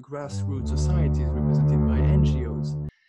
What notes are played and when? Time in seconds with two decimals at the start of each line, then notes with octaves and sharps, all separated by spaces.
0.26 G2
0.62 D2